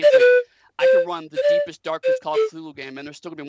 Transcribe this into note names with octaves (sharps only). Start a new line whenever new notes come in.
D5
C5
B4
C5
C5
D5
C5
A4